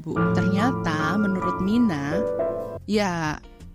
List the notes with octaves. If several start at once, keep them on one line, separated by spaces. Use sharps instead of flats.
A2 F3 A3 D6 F6
B5 D6
D6 F6
B5 D6
B4 D5
C5 E5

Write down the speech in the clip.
bu, ternyata menurut Mina, ya